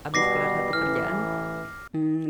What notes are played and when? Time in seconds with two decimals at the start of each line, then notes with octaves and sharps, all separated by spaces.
0.14 B2 G3 B3 D6 A#6 C7
0.73 A1 E3 F6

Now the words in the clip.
abis kelar satu kerjaan hmm,